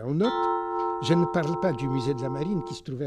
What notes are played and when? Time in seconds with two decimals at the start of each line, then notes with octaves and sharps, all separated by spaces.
0.23 F4 A4 G5 A#5 C6 E6